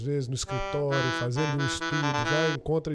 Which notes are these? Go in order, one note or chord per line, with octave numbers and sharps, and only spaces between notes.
G3
E3
D3
E3
E3
E3
D3
D3
E3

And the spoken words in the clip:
vezes, no escritório, fazer ali um estudo, vai, encontra